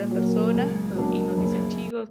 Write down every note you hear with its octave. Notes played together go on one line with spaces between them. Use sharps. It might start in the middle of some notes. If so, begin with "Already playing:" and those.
Already playing: A#2
F#3 A#3
C#2
B2 F#3 A#3 D4
F#1